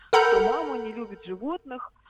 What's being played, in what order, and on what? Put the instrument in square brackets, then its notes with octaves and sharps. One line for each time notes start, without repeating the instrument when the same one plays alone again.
[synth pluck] A4 A#4 F#5 A#5 B5 G6